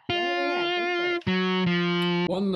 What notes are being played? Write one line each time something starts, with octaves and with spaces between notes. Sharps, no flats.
F4
F#3
F3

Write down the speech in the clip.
yeah, yeah, yeah. Go for it. One